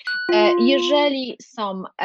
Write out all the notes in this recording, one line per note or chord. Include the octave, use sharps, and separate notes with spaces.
F#6
F4